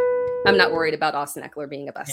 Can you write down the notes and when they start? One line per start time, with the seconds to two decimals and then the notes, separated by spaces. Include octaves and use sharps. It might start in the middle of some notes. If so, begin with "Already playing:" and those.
Already playing: B4
0.45 A#4